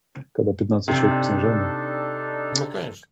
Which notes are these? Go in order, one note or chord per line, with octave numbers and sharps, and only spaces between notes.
C3 D4 D#4 A4